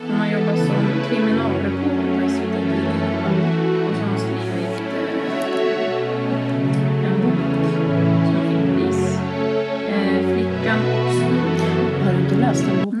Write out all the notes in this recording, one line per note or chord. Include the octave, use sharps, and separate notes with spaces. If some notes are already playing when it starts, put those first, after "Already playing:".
Already playing: E3 B3 A4
C#3 A3 E4 B4
F#2 F#3 C#4
F#2 F#3 A3 C#4
F#2 E3 A3 C#4 A4
E3 A3 F#4
A2 F#3 C#4
A3 C#4 E4
A3 F#4 C#5 E5
B2 A3 C#4
C#3 F#3 A3
E2 C#3 E3 A3 C#4
A2 E3 C#4 E4
F#2 C#3 F#3 A3
A3 C#4 A4 C#5
F#2 F#3 C#4
B2 A3 F#4 B4 E5
F#2 E3 B3 F#4 A4
E2 C#3 F#3 C#4
B2 A3 E4 C#5 E5